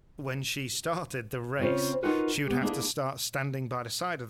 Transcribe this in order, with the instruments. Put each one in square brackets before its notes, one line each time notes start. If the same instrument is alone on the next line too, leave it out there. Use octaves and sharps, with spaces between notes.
[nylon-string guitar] C#3 C4 C#4 F4 C5
D#4 F4 F#4 A#4 B4
B3 G4
A#3 D4 E4 G#4